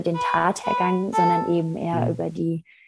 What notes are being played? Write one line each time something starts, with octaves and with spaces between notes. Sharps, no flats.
B4
B4
A4